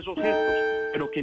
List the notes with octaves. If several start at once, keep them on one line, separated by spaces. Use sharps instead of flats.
D#4 A4 G5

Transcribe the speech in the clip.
esos gestos, pero que